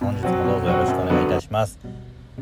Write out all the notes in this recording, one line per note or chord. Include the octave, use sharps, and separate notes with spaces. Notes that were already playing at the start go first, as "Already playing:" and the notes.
B2
F#3 C4 F#4
B2
F#3 C4 F#4
F#2
D3 F#3 B3 F#4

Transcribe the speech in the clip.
本日もどうぞよろしくお願いいたします。